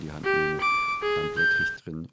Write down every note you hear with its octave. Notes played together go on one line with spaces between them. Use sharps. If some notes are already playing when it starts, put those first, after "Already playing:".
G4
D6
G#4
G6